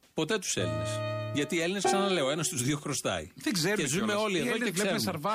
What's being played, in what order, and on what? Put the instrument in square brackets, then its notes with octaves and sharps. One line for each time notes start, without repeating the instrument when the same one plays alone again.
[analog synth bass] A2 [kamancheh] D4 D#5
[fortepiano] F#4 G5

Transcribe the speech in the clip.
Ποτέ τους Έλληνες. Γιατί οι Έλληνες, ξαναλέω, ένας στους δύο χρωστάει. Δεν ξέρουμε. Και ζούμε κιόλας. όλοι Οι εδώ και Έλληνες βλέπουν ξέρουμε.